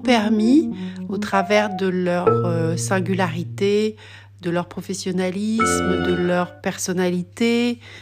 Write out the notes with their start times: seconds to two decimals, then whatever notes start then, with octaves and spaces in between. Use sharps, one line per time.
0.03 A#3
0.37 F4
0.51 A#3
0.71 F#3
1.09 G#3
1.32 F5
1.56 F#5
2.27 A#2 A#4
5.58 F2 D4 A4 F#5 E6 C#7